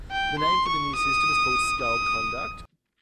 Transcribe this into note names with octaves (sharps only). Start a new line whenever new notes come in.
G5
C6
C#6
D#6
D#6